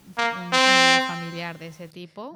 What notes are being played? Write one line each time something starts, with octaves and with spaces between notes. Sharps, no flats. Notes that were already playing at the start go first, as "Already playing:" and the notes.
A#3
C4